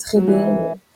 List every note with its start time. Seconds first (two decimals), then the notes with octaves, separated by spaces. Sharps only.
0.16 F#3
0.28 E3